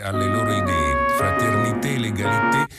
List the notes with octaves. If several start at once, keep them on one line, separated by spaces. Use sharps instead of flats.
B2 D#5
A#2
C#3
C#5
C#3 D#5
B2
G#2
A#2
C#3 A#4
A#2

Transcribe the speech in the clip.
alle loro idee. Fraternità e legalità